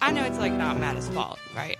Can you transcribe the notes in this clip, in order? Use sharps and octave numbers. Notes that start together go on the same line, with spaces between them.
E2 B2 G3 B3 E4
E2 B2 G3 B3 E4
B1 B2 F#3
F#3